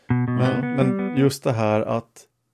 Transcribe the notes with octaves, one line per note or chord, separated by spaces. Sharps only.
B2
B2
B3
B3
G3
B3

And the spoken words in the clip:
Men, Ja. men just det här att